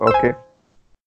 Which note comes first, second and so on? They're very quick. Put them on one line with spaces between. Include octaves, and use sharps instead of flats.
E6 C5 G#5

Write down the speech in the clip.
Okay.